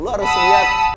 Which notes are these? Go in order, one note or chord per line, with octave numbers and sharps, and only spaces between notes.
F#5 A5 B5 D#6 E6